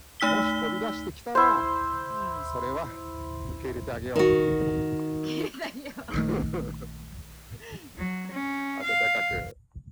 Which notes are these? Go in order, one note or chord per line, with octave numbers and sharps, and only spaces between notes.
A3 D#4 E6 B6 G7
E4 C5
D#3 F#4
A#1 D#3 A3
F#3
C#4
F5